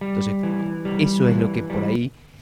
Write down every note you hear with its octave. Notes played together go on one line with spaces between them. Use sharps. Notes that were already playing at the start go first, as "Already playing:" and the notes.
G3
E3
G3
E3
G3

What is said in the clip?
Entonces, eso es lo que por ahí